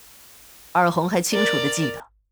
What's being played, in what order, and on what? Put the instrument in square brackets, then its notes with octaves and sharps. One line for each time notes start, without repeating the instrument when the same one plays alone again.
[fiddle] A#4 D5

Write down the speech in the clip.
二红还清楚的记得，